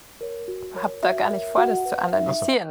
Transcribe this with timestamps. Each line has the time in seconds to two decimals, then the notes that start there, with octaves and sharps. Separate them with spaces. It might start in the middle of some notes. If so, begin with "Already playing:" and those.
0.21 A#4 C#5
0.48 F#4
0.76 A#4 C#5
1.03 F#4 E5
1.30 A#4 C#5
1.58 F#4 F#5
1.85 B4
2.13 D#4 E5